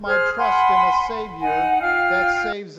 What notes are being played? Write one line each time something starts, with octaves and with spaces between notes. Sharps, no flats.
G#4 C5 F6
F#5 G#5 B5 C6
D#4 F#5 G#5
F4 F5 G5 F6